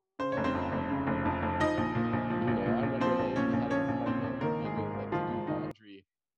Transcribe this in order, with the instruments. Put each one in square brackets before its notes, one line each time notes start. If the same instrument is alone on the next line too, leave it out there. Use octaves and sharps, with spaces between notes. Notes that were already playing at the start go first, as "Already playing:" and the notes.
[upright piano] C#3 C5
F1 C#5
C4 C5
F2
F1
C#3
F1
F2
F1
F3 D#4 D#5
A#1
A#2
A#1
F3
A#1
A#2
A#1
F3 C4 C5
A#1
A#2 C#4 C#5
A#1
F3 C#4 C#5
A#1
A#2 C4 C5
A#1
D#3 A#3 A#4
G#1
G#3 G#4
G#2
G#1
D#3 F3 F4
G#1
D#3 D#4